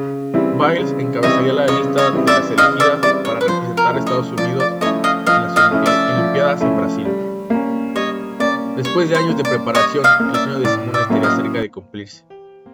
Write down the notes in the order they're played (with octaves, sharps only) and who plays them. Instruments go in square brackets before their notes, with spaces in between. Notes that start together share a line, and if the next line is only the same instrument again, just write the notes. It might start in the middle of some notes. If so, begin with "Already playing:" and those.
Already playing: [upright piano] C#3
E3 G3 C4 E4
C#3
[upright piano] E3 G3 C4 E4 [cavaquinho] C#5 D#5
[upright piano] C#3 [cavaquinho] C#5 D#5
[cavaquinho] C#5 D#5
[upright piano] E3 G3 C4 E4
[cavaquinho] D5 E5
[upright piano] C#3 [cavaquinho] D#5 F5
[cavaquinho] D5 E5
[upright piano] E3 G3 C4 E4 [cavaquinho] D5
[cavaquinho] C#5
B4
[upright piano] F3 [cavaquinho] C5
[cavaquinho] A#4
[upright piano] A3 C#4 E4
[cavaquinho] C#5 D#5
[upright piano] F3 [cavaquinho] D5
[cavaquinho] D5
[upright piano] A3 C#4 E4 [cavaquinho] C#5 D#5
[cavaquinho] D#5 F5
[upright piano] F3 [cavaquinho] D#5 F5
[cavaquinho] D#5 F5
[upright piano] A3 C#4 E4
[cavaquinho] D5 E5
[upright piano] F3
A3 C#4 E4
G3
A#3 C#4
[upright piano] G3 [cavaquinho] C#5 D#5
[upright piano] A#3 C#4 [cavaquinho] D5
[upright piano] G3 [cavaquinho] C#5
[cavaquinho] C5
[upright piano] A#3 C#4
[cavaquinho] D5
[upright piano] G3 [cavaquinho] C#5 D#5
[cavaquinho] D#5 F5
[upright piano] A#3 C#4
[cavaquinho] D5 E5
[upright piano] A2 [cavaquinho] D5
[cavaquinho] D5 E5
[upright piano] F#3 A#3 C#4 E4
[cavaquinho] D#5 F5